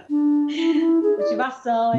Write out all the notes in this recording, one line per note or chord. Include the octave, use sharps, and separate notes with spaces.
D4
E4
D4
E4
G#4
D5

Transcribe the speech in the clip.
Motivação, hein?